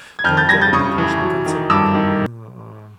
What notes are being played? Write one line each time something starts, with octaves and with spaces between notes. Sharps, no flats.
G#6
F2 F6 G6
G6 A6
G3 G#6 A#6
G6 A6
C#3 C#6 D#6
E3
F#3
D#3
G2 D6 E6
D#3